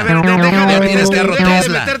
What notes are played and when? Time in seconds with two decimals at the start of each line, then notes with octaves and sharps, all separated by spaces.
0.09 E3
0.23 F#3
0.37 F3
0.52 G3
1.39 F#3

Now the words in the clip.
A ver, de- deja de ya tienes carro deja Tesla.